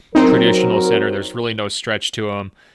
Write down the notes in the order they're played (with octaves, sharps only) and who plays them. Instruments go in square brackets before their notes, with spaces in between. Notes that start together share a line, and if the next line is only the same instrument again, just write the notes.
[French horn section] F#3 A#4 [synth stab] C4 D#4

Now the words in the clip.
traditional center. There's really no stretch to him,